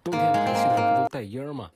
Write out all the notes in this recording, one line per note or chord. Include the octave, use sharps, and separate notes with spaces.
G#2 A#3
G#3
G#2
C4
A#3
G#2
A#3